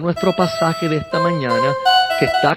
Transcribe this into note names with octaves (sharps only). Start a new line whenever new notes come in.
E5
E5
C5
C5
F#5
E5
E5
F#5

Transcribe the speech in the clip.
nuestro pasaje de esta mañana que está